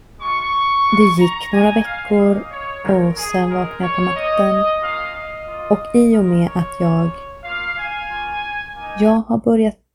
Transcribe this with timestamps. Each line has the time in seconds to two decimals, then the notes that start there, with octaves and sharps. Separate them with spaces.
0.20 G#3 F4 C#6
0.86 G#3 F4
1.19 A#5
1.51 A#3 D#4 G#5
1.84 F5
2.17 A#3 D#4 D#5
2.51 C#5
2.83 G#3 F4 A#4
3.16 G#4
3.49 G#3 D#4 A#4
3.82 C#5
4.15 A#3 D#4 D#5
4.80 A#3 C#4 F4 F5
5.13 D#5
5.46 A#3 F4
6.12 G#3 F4 A#4
6.45 C#5
6.78 A#3 C#4 F4
7.43 A#3 F4 F5
7.77 G#5
8.10 A#3 C#4 F4
8.75 A#3 D#4 G#5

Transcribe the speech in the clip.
det gick några veckor och sen vaknade jag på natten. Och i och med att jag jag har börjat